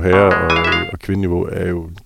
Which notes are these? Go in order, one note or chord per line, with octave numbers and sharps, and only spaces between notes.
B2
G#3
E3 G#5
F5
E5
G#3 F5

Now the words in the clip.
herre- og, øh, og kvindeniveau, er jo